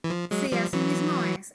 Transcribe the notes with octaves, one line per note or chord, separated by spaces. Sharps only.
E3
F3
F#3 G#3
F3 G3
E3 F#3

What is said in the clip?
Sí, así mismo es.